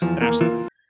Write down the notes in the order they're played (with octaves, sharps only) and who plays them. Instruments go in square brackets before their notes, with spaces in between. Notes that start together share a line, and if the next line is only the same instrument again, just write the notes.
[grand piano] E2 [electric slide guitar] F3
[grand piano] A#3
[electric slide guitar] E3 [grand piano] F4